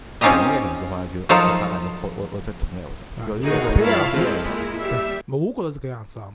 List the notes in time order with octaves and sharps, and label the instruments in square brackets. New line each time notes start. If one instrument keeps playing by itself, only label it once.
[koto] C4 C#4 D#4 F4 G4 D#5
F3 F#3 D#4 F4 A4 A#4
[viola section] D#4 F#4 G#4 A#4
E4 F4 C#5 F5 A5 B5
F3 G#3 A3 C4 E4 A4
G#3 A#3 E4 F4
G3 E5